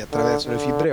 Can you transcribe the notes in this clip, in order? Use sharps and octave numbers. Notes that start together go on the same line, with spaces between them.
D3
D3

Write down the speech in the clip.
attraverso le fibre